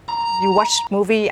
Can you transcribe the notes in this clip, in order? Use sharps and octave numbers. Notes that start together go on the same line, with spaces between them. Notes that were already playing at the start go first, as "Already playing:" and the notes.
A#5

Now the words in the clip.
you watched movie?